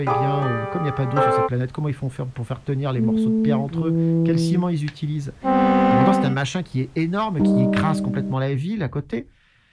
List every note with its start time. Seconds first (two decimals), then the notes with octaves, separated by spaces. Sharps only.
0.07 G3 G#4 D6
0.42 D5
1.16 C4 A4 D5 C6
2.98 A3
3.73 E3
5.45 G3 B3 C4
7.40 G3 D#4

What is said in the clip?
eh bien, euh, comme il n'y a pas d'eau sur cette planète, comment ils font faire pour faire tenir les morceaux de pierre entre eux? Quel ciment ils utilisent? Et pourtant, c'est un machin qui est énorme, qui écrase complètement la ville à côté.